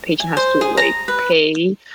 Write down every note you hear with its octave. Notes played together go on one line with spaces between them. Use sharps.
G#5
C5
G#4
A#5
B4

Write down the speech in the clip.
patient has to like pay